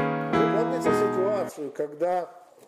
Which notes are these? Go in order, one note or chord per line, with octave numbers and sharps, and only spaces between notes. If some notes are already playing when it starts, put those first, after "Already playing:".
Already playing: D#3 A#3 C#4 G#4 B4
E3 A#3 E4 G#4
B2 G#3 D#4 G#4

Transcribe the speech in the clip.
вы помните ситуацию, когда